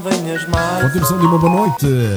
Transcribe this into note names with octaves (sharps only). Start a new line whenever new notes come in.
A#4 D#5 F#5
F#6 A#6
C5 F#5 F6 G#6
F6 G#6
G#4 C#5 F5 C6 D#6
C6
A#5 C#6
C5 F5 G#5
A#5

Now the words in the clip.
venhas mais. Continuação de uma boa noite